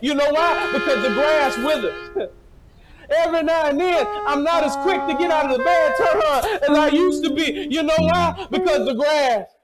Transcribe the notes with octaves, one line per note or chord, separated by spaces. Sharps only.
F4 G#4
G#4
C#4
C5
D4
F2
F#4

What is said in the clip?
You know why? Because the grass withers. Every now and then, I'm not as quick to get out of the bed as I used to be. You know why? Because the grass